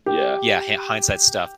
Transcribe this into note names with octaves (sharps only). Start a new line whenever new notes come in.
G4